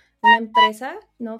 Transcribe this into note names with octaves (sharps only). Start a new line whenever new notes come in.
A#5
B5